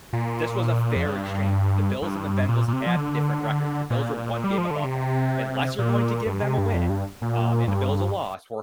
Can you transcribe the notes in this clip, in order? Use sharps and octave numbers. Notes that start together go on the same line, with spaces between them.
A#2
F2
G2
G2
A#2
A#2
C3
F3
D3
A#2
G3
F3
D3
C3
A#2
G2
C3
G2
F2
G2
A#2
G2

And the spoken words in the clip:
this was a fair exchange. The Bills and the Bengals had different records. The Bills were one game above them. Unless you're going to give them a win, um, and the Bills a loss or